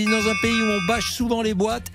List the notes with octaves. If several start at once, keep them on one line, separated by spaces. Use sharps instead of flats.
D6 G6 C#7 D#7
D#6 G6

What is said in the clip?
dans un pays où on bâche souvent les boîtes.